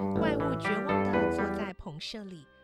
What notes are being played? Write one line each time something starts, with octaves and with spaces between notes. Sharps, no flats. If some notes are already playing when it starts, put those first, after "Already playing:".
Already playing: G2
A1
E3
G3 G4
G2 A4
E2 B4
G3